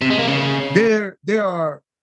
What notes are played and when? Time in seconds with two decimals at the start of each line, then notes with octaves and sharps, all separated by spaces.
0.02 C3
0.10 G#3
0.19 A#3
0.28 C#3